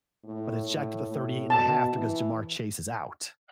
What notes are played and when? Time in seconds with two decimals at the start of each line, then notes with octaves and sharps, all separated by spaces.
0.24 A2
0.65 A2
1.08 A2
1.50 B2 A5
1.92 E3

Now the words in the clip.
but it's jacked to the 38 and a half because Ja'Marr Chase is out.